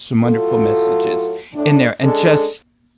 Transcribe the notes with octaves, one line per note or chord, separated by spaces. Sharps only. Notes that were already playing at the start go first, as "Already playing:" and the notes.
A2 F#3 F4 A4
A2 D4
G#3 C#4 D4 A4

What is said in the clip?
Some wonderful messages in there and just